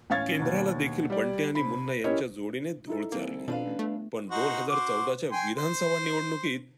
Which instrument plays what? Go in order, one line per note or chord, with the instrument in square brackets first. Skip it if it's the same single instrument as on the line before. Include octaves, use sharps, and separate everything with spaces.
[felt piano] A1 C#4 C#5 F5 G#6 A6
D#2 B2
G3 D5
C3 B5
C#4 E4 G4 A#4 C#5 D#5
D#4 E4 A4
[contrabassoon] C2 [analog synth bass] A#3
[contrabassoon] F2 [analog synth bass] B2 [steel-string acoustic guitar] D4 B4 F5
[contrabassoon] A1
[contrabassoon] G1 [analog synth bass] A3
[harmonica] D#4 F#4 C5
F#4 C5 D6
G5 G#5 C6
C5